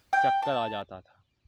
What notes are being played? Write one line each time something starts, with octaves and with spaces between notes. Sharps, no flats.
G5
A5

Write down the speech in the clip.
चक्कर आ जाता था।